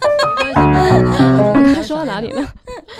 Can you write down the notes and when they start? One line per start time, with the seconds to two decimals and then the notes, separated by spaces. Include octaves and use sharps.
0.04 D5
0.23 D#6
0.40 D#7
0.56 D2
0.75 F#4
0.90 B1
1.19 C3
1.39 G#3
1.55 C#4